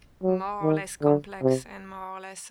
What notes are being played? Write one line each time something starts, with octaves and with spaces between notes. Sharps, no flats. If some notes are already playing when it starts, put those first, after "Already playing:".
F#3
D#3
D3
C3